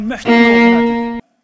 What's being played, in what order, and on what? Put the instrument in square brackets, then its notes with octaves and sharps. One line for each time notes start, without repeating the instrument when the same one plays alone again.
[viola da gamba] A#3